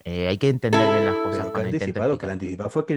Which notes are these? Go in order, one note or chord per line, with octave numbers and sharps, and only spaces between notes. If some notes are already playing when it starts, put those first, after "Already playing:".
E4 A4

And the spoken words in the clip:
Eh, hay que entender bien las cosas Pero cuando anticipado, que el anticipado fue que